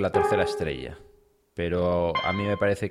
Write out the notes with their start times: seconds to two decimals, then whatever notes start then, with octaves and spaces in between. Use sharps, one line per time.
0.14 G4 G#4
2.15 C6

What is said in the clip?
la tercera estrella pero a mí me parece